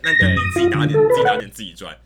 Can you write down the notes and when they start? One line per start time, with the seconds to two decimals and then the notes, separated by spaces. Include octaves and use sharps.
0.04 A#6
0.21 F#2
0.37 D#6
0.56 F4
0.74 D3
0.94 A4
1.10 B4
1.25 F#5